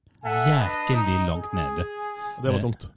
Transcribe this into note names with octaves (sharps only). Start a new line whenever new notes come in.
A4 E5 F#5 G#5
D4 B4 D#5
D#4 D#5
G#4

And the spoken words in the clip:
jækelig langt nede. Og det var Eh.